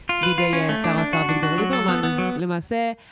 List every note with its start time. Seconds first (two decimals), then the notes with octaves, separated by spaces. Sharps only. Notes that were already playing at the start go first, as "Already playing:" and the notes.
0.09 F4
0.23 B4
0.38 F4
0.53 C#4
0.69 A3
0.84 D4
0.98 D4
1.13 F#4
1.29 D4
1.43 F#4
1.58 F#3
1.73 A4
1.88 B3
2.03 B3
2.18 F#3